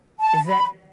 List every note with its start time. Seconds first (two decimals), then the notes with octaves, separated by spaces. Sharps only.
0.20 A5
0.46 B5